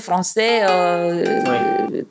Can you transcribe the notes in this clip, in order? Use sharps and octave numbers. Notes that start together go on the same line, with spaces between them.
A4
G#4
G5
G4